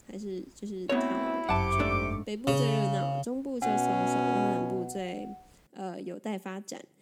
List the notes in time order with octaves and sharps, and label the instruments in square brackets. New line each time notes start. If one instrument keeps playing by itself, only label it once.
[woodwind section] E3 A3 C4 [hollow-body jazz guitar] B3 F#4 C#5 [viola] E4
[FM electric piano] G1 F#2 C#7 [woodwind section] C3 G4 D6 [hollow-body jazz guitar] F#5 A5
[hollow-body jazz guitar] G#2 A3 D4
[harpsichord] C#3
[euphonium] B2 [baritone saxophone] C#4 [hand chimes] F#5